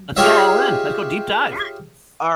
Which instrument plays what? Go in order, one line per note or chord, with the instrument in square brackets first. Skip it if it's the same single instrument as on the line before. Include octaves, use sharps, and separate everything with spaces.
[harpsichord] F4 G4 G#4 C#5 D#5 E5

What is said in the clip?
let's go all in. Let's go deep dive. all